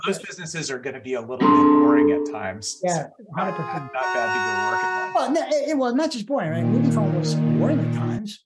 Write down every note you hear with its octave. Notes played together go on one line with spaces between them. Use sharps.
C4 D4 G#4 A4 A#5 C6
F4 G#4
F#4 A#5
A#2 D#3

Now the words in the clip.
most businesses are going to be a little bit boring at times. yeah, hundred not, percent. not bad to go work in one. Well, no, it, it was not just boring, right? Moviefone was boring at times,